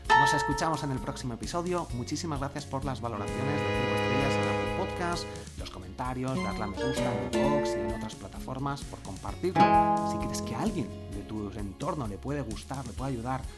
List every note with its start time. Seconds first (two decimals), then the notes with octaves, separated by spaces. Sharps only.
0.10 A4 A#5
3.20 G#2 G#4 B4
6.35 F#3 C6 C7
6.77 D4 A#4 G#6
6.96 F#2 B2 G3 B3
7.33 A3 F4 D5 A5 B6
9.56 E3 G#3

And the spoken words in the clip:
Nos escuchamos en el próximo episodio. Muchísimas gracias por las valoraciones de 5 estrellas en Apple Podcast, los comentarios, darle me gusta en iVoox y en otras plataformas, por compartirlo. Si crees que alguien de tu entorno le puede gustar, le puede ayudar,